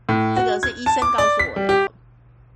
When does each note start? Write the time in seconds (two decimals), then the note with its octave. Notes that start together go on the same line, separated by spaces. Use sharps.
0.09 A2
0.36 F#4
0.63 G#6
0.86 A5
1.02 D6
1.18 D5
1.39 B6
1.56 G3
1.69 G4